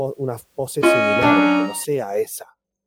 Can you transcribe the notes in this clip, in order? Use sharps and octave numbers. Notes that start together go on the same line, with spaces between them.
C#4 F4 D#5
F#3 D4 A#5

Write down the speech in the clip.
una pose similar, que no sea esa,